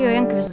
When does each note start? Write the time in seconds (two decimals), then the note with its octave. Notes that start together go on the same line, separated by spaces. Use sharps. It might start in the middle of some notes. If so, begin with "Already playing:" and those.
Already playing: G3
0.09 D3